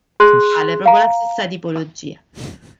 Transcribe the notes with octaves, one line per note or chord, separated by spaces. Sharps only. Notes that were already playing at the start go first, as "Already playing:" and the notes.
G#4 C6 F#6
F5 A#5